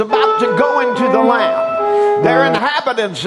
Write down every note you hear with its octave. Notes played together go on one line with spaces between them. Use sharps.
A4
B4
C4
E5
G#4
E3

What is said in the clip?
about to go into the land. There are inhabitants